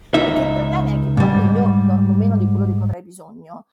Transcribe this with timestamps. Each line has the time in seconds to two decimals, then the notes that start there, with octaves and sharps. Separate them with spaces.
0.14 C#2 D#4 E5
1.17 G#2 G3